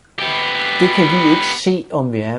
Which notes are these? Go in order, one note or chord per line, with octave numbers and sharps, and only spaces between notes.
B3 G4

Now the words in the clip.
Okay. det kan vi ikke se, om vi er.